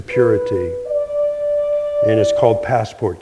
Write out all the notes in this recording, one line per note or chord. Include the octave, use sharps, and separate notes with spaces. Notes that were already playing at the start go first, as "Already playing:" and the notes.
B4
D5